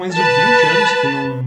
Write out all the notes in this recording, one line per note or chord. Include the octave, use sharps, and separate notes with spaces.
B4 A5